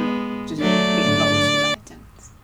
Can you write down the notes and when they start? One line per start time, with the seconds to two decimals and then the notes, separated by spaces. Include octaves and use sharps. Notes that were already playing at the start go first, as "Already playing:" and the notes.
Already playing: G#3 B3
0.61 F#3 A3 D5
1.05 D3